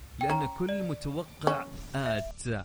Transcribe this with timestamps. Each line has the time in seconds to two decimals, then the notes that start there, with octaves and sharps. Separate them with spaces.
0.21 G5
0.30 C#4 A#5
0.69 D5
1.47 C#4
2.06 E5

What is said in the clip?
لأن كل متوقع آت.